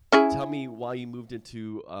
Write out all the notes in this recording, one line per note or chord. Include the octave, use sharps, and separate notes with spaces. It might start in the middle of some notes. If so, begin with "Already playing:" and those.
C#4 E4 G#4